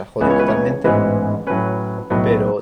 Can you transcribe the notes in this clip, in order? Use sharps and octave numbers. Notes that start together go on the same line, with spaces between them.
C#2 C#3 E3 B3
C#5
B4
C#5
A1 G#2 E3 G#3 B3
A2 F#3 C#4 B4
B1 A2 F#3 B3